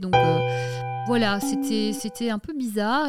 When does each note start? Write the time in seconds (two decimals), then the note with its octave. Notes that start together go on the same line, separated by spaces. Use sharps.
0.13 B2 B4 G5
1.42 C#4